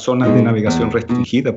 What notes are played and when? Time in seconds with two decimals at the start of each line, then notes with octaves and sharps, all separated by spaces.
0.24 B2 G#3 D#4
0.66 E2
1.09 B2